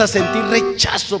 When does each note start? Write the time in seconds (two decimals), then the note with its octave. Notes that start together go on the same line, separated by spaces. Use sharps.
0.17 B3 F#4 G4 E5